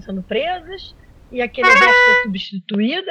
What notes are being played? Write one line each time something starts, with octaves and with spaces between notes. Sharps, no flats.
F#4
C5
C#5
F#4
B4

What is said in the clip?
sendo presas, e aquele exército é substituído,